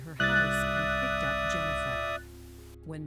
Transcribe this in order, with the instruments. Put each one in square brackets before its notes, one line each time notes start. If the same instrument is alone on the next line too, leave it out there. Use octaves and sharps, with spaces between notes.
[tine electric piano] C2 [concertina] D5 E5 D#6 [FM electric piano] F#6 A6